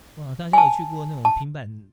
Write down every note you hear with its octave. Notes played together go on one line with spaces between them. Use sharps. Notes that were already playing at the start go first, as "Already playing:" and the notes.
G#5
A5
A5